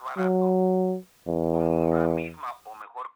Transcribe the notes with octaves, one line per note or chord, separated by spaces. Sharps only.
F#3
E2